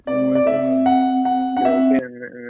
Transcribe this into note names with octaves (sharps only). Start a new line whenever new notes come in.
C4 D5
D5
C4 E5
F#5
F#5
D4 F#5
C4 E5